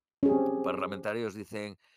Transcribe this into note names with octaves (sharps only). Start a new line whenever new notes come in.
C4 C#4 G4 G#4